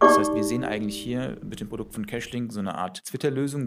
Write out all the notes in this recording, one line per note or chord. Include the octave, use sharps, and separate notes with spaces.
D#4 G4 D5 C#6 D6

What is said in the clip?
Das heißt, wir sehen eigentlich hier mit dem Produkt von Cashlink so eine Art Twitter-Lösung,